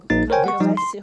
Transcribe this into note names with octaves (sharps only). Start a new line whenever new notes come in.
A#1 A#3 D#4 A6
A#4 C5 C#5 G5 G#5
F#5 C#6
F3 G3 D#4
C6